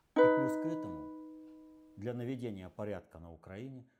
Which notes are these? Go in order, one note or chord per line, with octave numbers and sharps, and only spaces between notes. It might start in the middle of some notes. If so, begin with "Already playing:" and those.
D#4 B4